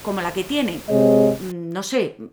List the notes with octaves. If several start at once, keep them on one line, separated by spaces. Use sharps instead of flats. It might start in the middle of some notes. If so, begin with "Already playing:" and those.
C3 G#3 C4 G#4 C#5 D#5